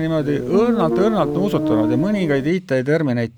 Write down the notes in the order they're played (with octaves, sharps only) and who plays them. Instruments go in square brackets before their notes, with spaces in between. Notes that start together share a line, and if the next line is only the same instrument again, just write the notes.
[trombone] B2
A#3
F4
D3
D#4
G3